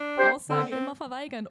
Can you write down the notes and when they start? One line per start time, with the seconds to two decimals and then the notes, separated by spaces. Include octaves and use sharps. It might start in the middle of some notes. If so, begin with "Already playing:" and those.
Already playing: D4
0.17 C4 G4 C5
0.50 D3 C4
0.72 C4